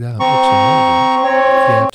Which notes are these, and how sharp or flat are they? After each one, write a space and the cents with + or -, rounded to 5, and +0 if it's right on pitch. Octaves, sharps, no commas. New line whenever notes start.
C4 -10 A#5 +10 C#6 +0
C4 +20 C#5 +0